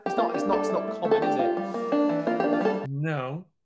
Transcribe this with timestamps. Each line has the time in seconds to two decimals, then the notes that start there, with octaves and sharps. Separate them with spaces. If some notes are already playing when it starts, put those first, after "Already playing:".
0.06 G4
0.17 A#3 F4
0.34 D4 G4
0.53 G3 A4
0.70 E4
0.87 A3
1.05 A3
1.11 A4
1.22 D4 G4
1.39 F4
1.57 G3
1.74 A#3
1.92 D4
2.09 E3
2.27 A#3 F4
2.40 G4
2.44 D4
2.53 F4
2.61 G3 A4